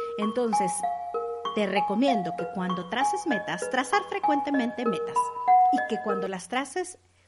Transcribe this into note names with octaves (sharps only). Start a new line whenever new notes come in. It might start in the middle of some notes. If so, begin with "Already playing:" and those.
Already playing: A#4
C#6
G#5
F5
A#4
C#6
G#5
F5
B4
C#6
G#5
D#5
B4
C#6
G#5
D#5
A#4
B5
F#5
D#5
A#4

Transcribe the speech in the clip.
Entonces, te recomiendo que cuando traces metas, trazar frecuentemente metas y que cuando las traces